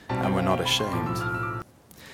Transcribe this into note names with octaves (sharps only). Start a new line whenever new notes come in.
B1 B2 G3 C4 A5
G5
F5
G5
B5
C6
B1 A2 F3 D6
E6
F6
E6
D6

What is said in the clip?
and were not ashamed.